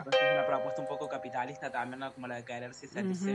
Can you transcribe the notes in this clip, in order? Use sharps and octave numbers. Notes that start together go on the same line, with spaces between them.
C5 D#5 G5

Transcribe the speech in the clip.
es una propuesta un poco capitalista también, ¿no? como la de querer si sentirse Ujú.